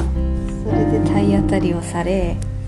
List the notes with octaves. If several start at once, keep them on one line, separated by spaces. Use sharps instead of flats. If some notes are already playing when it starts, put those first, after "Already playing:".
D3 D#3 F4